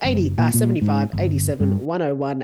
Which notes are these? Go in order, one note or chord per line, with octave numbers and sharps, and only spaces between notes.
F#1
A#2
A#2
G#2
G1
G2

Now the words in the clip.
80, uh, 75, 87, 101,